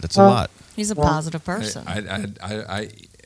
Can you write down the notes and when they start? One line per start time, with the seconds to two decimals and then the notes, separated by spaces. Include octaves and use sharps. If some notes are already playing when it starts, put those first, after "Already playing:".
0.16 G3
0.97 D3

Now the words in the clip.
That's a lot. he's a positive person. I, I, I, I,